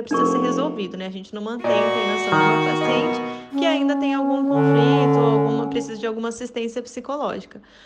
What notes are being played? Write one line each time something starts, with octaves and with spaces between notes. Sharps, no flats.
F1 D4 A#4 C#6
A#2 F#4 D5 D#5
D#3
B2 A#3 D#5
C#4
D3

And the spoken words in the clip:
precisa ser resolvido, né? A gente não mantém a internação de uma paciente que ainda tem algum conflito ou alguma, precisa de alguma assistência psicológica.